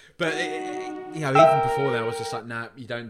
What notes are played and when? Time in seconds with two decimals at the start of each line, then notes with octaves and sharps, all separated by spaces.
0.24 D#4 F#4
1.35 A#4 E5 G5 E6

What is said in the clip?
But it, it- you know, even before that, I was just like, nah, you don't